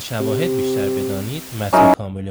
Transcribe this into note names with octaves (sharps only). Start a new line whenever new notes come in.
C3
F#2 C#4 D#4 E4